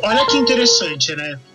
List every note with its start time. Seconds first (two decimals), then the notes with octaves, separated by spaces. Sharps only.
0.11 A5
0.20 C6
0.28 A#4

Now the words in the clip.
Olha que interessante, né?